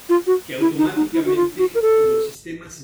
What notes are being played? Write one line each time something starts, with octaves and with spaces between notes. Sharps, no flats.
F4
F#4
E4
D#4
D#4
E4
F#4
F4
F#4
A#4
A4